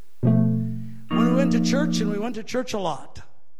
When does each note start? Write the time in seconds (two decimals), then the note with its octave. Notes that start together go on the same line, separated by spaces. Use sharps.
0.23 B2 F3 A3
1.11 F3 A#3 D#4 C#6